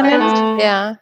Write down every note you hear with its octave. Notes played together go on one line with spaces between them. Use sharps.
C#4
B3
A3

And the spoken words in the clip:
sein. nimmt. Ja.